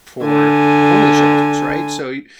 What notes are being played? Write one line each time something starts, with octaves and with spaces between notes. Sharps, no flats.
D3 G#5